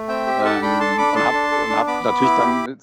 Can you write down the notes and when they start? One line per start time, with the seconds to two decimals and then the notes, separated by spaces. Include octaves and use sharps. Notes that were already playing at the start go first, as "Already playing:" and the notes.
Already playing: A3
0.08 C4 E5 G5
0.27 G4
0.44 A4 F#5 A5
0.62 D4 G5 B5
0.80 A4 A5 C6
0.98 D4 B5 D6
1.15 A4 A5 C6
1.33 D4
1.51 A4
1.70 D4
1.87 B3 B5 D6
2.06 B3
2.23 E4
2.41 G4